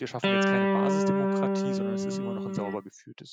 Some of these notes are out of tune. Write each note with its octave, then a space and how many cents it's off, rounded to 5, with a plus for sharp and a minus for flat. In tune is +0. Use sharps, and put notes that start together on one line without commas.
G3 -5